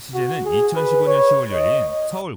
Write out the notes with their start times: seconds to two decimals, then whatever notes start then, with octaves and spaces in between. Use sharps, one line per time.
0.14 F#4
0.45 G#4
0.76 B4
1.07 C#5
1.54 D#5